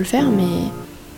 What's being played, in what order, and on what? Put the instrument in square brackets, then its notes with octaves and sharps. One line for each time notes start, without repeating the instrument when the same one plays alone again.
[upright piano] A#2 C#3 F3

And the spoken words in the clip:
le faire. Mais